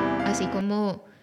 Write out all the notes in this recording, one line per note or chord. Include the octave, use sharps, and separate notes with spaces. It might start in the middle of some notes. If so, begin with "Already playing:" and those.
Already playing: E2 C3 E3 G3 B5
F5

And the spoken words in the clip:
así como